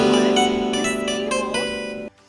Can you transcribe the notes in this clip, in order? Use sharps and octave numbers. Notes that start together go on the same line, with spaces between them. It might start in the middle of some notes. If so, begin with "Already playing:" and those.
Already playing: D2 D3 G3 B3
D5
F#5
D5
E5
D5
C5
B4